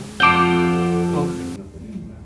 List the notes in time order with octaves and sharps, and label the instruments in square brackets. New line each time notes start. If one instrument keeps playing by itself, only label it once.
[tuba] F2 [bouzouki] F4 A4 F#5 [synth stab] D6 G6